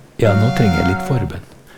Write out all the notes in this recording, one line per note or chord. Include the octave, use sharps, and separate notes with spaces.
F#3 F5